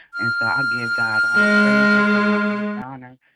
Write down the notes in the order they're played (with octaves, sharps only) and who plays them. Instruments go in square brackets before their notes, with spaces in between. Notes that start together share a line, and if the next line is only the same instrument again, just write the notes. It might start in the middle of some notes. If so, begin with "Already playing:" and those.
[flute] F6
[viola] G#3